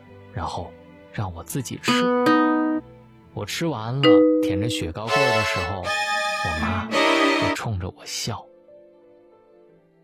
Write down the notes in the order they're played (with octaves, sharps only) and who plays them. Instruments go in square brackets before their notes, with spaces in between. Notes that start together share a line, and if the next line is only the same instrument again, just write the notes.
[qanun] B3
D#4
[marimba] D#4 B4
[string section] A4 C#5 E5 F#5 C6 E6
D#5 G#5 A6
A#2 A3
D4 E4 G4 A#4 C#5 D#5